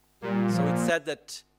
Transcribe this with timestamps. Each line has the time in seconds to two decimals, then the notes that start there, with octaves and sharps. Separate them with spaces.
0.22 A#2 G3
0.52 F3